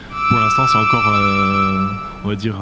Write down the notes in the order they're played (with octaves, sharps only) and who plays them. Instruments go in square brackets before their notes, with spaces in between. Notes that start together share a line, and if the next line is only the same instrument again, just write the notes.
[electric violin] D6 E6